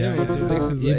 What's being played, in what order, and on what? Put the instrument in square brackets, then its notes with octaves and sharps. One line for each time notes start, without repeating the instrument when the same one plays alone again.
[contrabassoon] F3
F3
F3
E3
D3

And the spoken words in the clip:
Ja, ja, und du denkst dir so, eben.